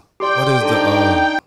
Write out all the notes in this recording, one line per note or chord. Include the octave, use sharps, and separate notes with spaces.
G4 D5 G5 C6 D6
D4 D#4 A4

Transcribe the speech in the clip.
what is the uh,